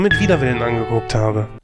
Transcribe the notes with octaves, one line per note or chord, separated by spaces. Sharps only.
D2 A2 D#3 F#4 A4 G#6
A2 C3